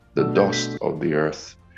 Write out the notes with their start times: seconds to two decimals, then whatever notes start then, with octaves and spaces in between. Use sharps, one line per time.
0.18 B2 A3 D4 E6
0.36 G6
0.52 B6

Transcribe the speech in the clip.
the dust of the earth,